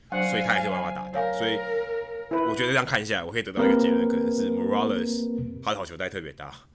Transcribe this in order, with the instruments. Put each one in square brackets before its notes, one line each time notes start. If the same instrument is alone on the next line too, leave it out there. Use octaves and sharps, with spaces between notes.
[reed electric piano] F#3 D4 C5 [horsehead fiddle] F5 G#5 [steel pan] F#5
[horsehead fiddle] A#4 [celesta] C#5 F5 G#5
[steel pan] E4 B4
[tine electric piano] A#3 C4 G4 A#4 B4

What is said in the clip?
所以他也是有办法打到。所以 我觉得这样看下来，我可以得到一个结论，可能是 Morales 他的好球带特别大。